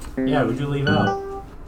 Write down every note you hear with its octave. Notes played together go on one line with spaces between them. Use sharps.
C3
A1 G2 F#6
G4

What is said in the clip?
yeah, would you leave out?